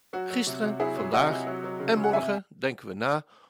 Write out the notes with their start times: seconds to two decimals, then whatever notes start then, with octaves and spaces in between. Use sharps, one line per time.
0.13 F#3 F#4
0.30 F#3
0.47 C3
0.64 C3
0.80 F#3 E4 G#4
0.97 F#3
1.13 C3 D#5 F#5
1.30 C3
1.47 F#3
1.64 F#3
1.80 C#3
1.97 C#3
2.04 F#5
2.13 C3 E5 G#5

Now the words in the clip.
Gisteren, vandaag en morgen denken we na